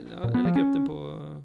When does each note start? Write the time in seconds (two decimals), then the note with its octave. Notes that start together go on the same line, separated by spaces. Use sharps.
0.24 A#2
0.34 B3
0.45 F3
0.56 C#4